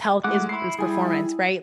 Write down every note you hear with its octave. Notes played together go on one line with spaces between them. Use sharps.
G#3 A3 E4 F#5 D6 F#6
E4 C6 C7
G3 E4 G#4 G#5 D#6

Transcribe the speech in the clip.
health is women's performance right?